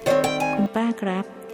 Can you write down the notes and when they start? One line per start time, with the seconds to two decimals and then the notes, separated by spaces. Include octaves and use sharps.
0.06 D#3 G3 C4 C#5
0.24 G5
0.40 G#5